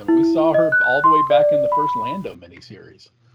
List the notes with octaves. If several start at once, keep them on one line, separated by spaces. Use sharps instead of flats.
E4
D#5
F#6
C6
D5
B5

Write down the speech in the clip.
I mean, we saw her all the way back in the first Lando miniseries.